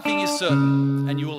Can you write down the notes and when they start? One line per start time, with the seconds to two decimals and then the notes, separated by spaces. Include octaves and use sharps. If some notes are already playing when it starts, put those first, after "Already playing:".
0.05 D4
0.49 C#3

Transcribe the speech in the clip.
thing is certain, and you will